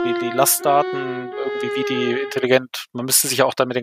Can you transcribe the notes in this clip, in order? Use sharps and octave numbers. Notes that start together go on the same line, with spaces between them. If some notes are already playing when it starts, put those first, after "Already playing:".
Already playing: F4
F#4
G#4